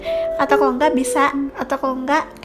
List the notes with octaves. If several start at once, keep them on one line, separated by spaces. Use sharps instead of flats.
E5
G#4
B4
B4
C#4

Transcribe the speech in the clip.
Atau kalau enggak bisa atau kalau enggak